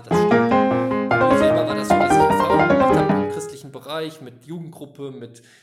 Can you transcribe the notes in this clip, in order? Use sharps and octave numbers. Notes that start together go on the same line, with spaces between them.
F3 G#3 G#4
A#2 A#3 A#4
G#3 C4 C5
A#2
G#3
A#2 F4 F5
C4 C5
G#3 C#4 C#5
D#4 D#5
A#2
G#3
G2 F4 F5
F4 F5
D#3 G3 G4 G5
A#4 A#5
G2 A#4 A#5
C5 C6
D#3 G3 A#4 A#5
F4 F5
G2 C#4 C#5
C4 C5
D#3 G3 G#4
G4
G2 G#4